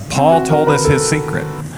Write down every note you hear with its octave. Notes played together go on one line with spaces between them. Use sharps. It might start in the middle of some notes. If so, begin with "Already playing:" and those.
C4
F#4
A#4
B4
A4